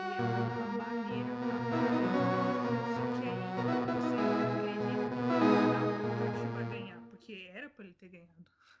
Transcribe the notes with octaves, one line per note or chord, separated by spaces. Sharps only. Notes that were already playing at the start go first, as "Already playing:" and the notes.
Already playing: F#4
A#2
A#3
A#3
B2
A#3
B2 E4
D#4
F#3
C#4
B2
A#3
B2
F#3
B2 A#4
E4
F#4
B2 E4
D#4
G#3 E4
G#3
B2
B2
E4
G#3 D#4
G#3
A#2
A#2